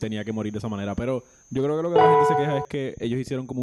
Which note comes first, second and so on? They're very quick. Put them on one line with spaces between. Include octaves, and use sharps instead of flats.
A4 F#5 B5